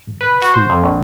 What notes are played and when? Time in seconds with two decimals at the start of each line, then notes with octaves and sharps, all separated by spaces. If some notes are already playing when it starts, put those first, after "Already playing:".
0.21 B4
0.42 F#4
0.54 C5
0.70 F2
0.83 A#1